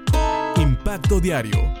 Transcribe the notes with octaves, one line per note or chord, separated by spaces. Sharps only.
D#4 E4 A4